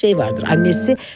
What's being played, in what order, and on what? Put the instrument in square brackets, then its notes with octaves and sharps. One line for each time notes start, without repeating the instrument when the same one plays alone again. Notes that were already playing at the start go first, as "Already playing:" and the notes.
[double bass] G2 A3 [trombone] C5
[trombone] A2 [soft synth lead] G#3 [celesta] G6